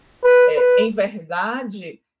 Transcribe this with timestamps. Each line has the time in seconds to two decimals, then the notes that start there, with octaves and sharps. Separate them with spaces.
0.24 B4
0.57 B4